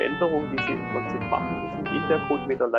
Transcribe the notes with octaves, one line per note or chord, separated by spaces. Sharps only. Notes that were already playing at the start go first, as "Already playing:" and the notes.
Already playing: A4
C#3 F#3
C2
B2 G3
A#2 F#4
F4
F3 G#3 B3 F#4
A2
F#3 A#3 D4
E2 F4
C3 F3 G#3 B3
C#2
C#3 E3 G3
G#2 G4
D#3 F#3 A3 C#4
C#3
F#3 B3